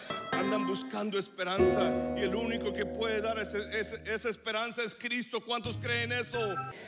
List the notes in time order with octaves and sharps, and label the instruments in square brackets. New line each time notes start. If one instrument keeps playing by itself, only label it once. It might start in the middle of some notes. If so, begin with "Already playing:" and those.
[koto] E5
C4
[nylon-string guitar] D#2 B3 F#4
[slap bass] G#2 C#3 G#3
[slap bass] C3 [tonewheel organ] G5 E6